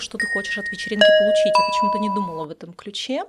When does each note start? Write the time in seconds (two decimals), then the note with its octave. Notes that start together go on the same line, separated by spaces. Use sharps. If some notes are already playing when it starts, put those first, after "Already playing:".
0.20 A#6
1.01 D#5
1.55 B5